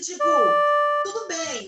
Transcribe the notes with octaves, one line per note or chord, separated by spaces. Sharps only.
D5
E5